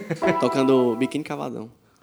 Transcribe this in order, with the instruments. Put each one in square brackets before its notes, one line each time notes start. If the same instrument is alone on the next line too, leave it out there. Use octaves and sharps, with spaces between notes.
[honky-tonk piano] E4 F#4 G4 E5 B5